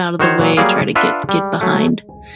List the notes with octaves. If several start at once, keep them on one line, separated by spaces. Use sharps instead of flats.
D#3 F#4 C5 C#5
A#2 F#3
F#3 G3 A#3 F4 G#4 F5
D4 F4 B4 E5 F#5
G3
F#3 A3